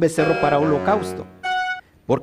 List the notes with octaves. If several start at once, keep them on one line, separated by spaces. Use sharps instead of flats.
D#2 D#3 F#3 G3 A#3
F#2
F#5